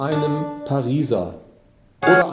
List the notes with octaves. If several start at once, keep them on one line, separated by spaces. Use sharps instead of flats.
D4
G#4 C#5 F5 F#5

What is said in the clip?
einem Pariser oder